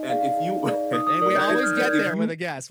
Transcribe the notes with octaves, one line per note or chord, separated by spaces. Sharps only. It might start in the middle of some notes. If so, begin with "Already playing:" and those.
Already playing: D#4 D#5
G#4 D5 F5
D#4
G#4 D5
D#4 D#6
D#6
A#4 D5 D#6
G6
D#4 G#6
F6
A#4 D5 G6
G#6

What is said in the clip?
And if you, and we right? always get there you- with a guess.